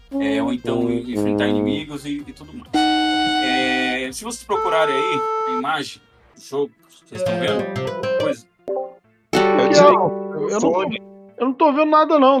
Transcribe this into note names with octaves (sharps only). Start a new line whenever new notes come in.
C#4
A#2
G#2
D#4 F#5
A4
F#3
F3
G#3
G3
C3
B4
C4
D5
G3 F#4 A4